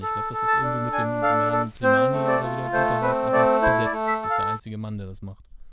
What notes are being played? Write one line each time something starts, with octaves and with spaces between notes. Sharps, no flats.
A4
A4
A5
D4
D4 G#5
A4 F5
A4
C4 C5
A3
D5
F4
A3 C5
C4 B4
A3 D5
E4 C5
D5
A3
E5
A4
F5